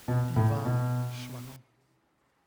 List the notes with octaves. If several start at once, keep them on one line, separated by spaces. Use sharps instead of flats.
B2
A2
B2